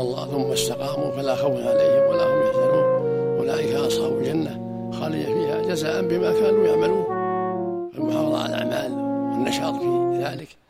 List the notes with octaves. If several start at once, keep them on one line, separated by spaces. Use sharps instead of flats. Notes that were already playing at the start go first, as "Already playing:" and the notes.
Already playing: C3 F#3
A4
C3 F#3 C#5
A2 F3 C#5
C5
C3 D#3 F#3 C5
A#4
A2 F3
A#2 F#3
A2 F3 A4
A#4
A2 F3 A4
A2 F#3 F#4
F4
A#2 F3 D#4
D#4
A#2 F3 C#4
C3 F3 F4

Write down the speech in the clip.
الله ثم استقاموا فلا خوف عليهم ولا هم يحزنون. أولئك أصحاب الجنة خالد فيها جزاء بما كانوا يعملون. فالمحافظة على الأعمال والنشاط في ذلك